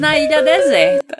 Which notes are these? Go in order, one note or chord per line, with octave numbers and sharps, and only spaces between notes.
D#5
C5
C#5
C#5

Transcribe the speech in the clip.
na ilha deserta.